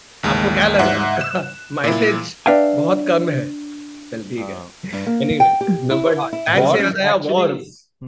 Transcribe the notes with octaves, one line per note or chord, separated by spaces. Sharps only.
A1 D#2 G#3
G#2 E5 F#5 F#6
E7
A#2 E4
D4 B4 E5 F5 G5 G#5
G2
A#3
G5
G4
E4
E4
C#3
C#4